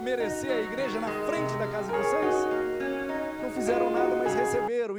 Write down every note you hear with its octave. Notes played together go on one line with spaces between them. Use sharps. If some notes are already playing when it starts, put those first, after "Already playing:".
Already playing: F#4
D#4
F#3
D#3
G#3
C3
F3
A#4
G#4 C#5
D#4 F#4
A#3
C#4
D#4
G#3
F#4
G#3 F4
D#4 F#4
C#3 G#4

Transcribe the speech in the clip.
merecer a igreja na frente da casa de vocês? Não fizeram nada, mas receberam,